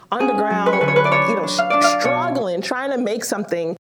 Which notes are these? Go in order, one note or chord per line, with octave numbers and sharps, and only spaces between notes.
C#4 G#4
F#3
B4
C#5
D3 B4
C#5
B4
D5
D4 C#5
D4
F5
D4 D5
F5
B2 C#5